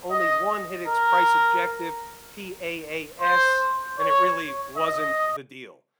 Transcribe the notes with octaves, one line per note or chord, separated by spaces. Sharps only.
D#5
A#4
C5
C#5
D#5